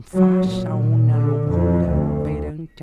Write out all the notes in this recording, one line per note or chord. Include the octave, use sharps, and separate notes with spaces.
F#3
A#2
D3
F2
D2